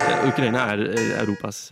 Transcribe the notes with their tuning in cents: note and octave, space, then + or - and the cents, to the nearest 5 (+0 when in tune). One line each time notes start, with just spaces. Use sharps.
D3 -45 F3 +0 D4 +15
A#4 +45 G#5 +0